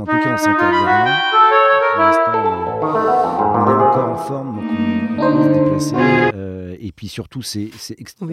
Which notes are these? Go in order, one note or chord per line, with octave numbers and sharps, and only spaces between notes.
D#4
D#4
F4
B5
F#4
G5
A4
C#5
C#5
A#4
E4
A4
A5
A1
D#3
A3
B3
F2
G#2
A#2
C3
G#4
E3
A3 A#3 D#4
D3 D4 D#4 C5
B2 F4 F#4 G#4 C5